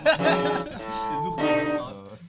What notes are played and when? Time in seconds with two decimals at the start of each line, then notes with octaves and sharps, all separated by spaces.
0.19 F2 C#3 E3
0.79 A2
1.38 B2 D3 D#4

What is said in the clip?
genau. Wir suchen hier was raus.